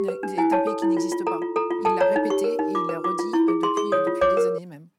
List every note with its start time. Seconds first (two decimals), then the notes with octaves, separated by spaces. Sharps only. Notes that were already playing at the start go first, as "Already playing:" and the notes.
Already playing: G4
0.08 B4
0.23 D4
0.38 E4 G#5
0.52 C#5 A5
0.67 A4
0.82 E4
0.97 F4
1.12 F4
1.27 A4 A#5
1.42 F4
1.56 A4 A#5
1.71 F4
1.85 A4 A5
2.00 C#5 A#5
2.16 D#4
2.30 G4 C#6
2.44 A#4
2.59 D#4
2.75 F4 D6
2.89 B4
3.04 F4 D6
3.19 F4
3.33 E4 C#6
3.48 G#4
3.63 G#4 C6
3.77 G#4 C#6
3.92 C#5 D#6
4.07 F4
4.21 C#5 D6
4.37 A#4